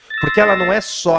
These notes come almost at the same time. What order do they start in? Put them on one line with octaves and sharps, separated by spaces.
A6 A#6 E6 C6